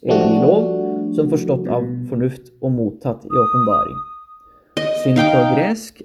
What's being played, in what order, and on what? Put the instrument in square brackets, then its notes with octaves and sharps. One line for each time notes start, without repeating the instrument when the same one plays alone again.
[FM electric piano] F3 G3 A3 D4 F#4
B2
[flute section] D#6
[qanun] D#5
D#4 F5 G5 D6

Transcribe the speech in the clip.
evige lov, som forstått av fornuft og mottatt i åpenbaring. Synd på gresk